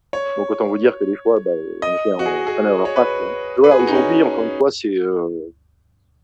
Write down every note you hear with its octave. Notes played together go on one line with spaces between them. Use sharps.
C#5
D#5
F#4
G#4
G#4
C#5
B4
B4
G#4
F#4
D#4
C#4